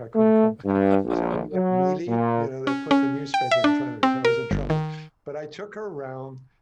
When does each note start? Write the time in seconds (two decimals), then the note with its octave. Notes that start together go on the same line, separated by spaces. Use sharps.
0.15 A3
0.65 G2
1.06 A#1
1.54 F#3
2.07 A#2
2.67 C#4
2.91 C#4
3.34 G5
3.51 E5
3.64 D4
4.03 C4
4.25 A#4
4.51 G1
4.70 D#3